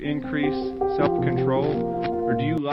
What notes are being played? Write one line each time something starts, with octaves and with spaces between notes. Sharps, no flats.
C4
C4
G4
G4
G4
F3
C3
G4
F3
A#3
F4
F4
A#2